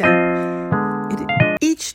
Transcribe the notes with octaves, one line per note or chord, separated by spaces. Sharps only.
F3 C4 F4 D#5
D3 G#3 B3
F5
F3 G#3 D4 D#5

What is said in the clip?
And it, each